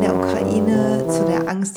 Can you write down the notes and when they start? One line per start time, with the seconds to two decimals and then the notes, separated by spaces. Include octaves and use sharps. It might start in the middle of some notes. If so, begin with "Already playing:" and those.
Already playing: F#2
0.37 G2
0.71 C3
1.05 E3